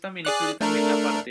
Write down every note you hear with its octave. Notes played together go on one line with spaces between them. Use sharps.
G#4 D5 F#6
A3 D4 A#4